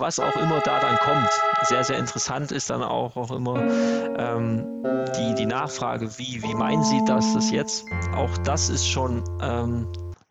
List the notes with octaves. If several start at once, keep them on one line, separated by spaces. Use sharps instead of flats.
G#4 E5
A#3 C#4
C3
A3 C6
F2 C7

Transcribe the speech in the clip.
was auch immer da dann kommt. Sehr, sehr interessant ist dann auch, auch immer ähm, die, die Nachfrage, wie, wie meinen Sie das, das jetzt? Auch das ist schon ähm,